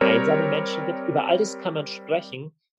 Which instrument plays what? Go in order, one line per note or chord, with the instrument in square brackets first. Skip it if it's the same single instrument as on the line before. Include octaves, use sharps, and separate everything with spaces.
[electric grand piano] G3 C4 A#4 C#5